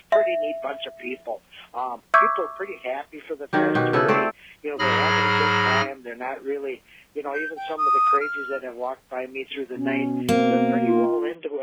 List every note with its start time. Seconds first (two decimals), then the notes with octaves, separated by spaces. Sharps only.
0.12 E5
2.14 E5 C#6 D6 E6 G6 G#6
3.53 D#3 F#3 G4
3.75 B2 F#4 G4
3.93 C#3 B3 E4 A4
4.08 A3 C4 C5 D5
4.79 G#2 F#3 G#4 B5 F6 A#6
7.33 G6
7.56 G5
7.77 D#6
8.20 F6
9.76 B2 C#4
10.29 A#3 C4
10.85 F4